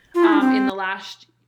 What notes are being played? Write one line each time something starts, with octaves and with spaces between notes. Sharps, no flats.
F4
E4
D4
C4